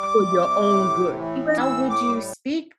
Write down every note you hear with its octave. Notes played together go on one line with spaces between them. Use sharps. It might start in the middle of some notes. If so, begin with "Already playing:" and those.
Already playing: G3 D6
C3
A2
E3
A2 E6
D6
G3